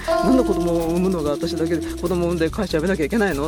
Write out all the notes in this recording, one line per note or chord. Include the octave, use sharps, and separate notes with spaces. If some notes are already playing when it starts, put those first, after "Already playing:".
E4 F4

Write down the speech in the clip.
なんで子供を産むのが私だけで子供を産んで会社辞めなきゃいけないの？